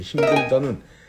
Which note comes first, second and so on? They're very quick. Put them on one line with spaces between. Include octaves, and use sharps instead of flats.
A#4 E5 D#5 G5 G#5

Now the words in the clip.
힘들다는